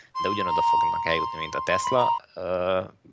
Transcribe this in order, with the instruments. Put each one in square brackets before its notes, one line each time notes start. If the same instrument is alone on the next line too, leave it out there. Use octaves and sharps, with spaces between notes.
[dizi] C6
A#5
C6
C6
B5
A#5